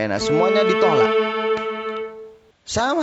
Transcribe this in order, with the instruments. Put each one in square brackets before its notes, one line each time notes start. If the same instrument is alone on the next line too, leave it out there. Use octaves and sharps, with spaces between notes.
[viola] A3 A4